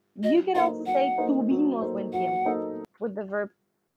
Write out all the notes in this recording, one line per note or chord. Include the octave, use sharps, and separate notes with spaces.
F#3 D#5
A#3 D#4 A4 C5 F#5
F#3 F#5
A#3 D#4 A4 C5
F#3
A#3 D#4 A4 C5
F#3 F#5
A#3 D#4 A4 C5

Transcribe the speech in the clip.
You can also say tuvimos buen tiempo with the verb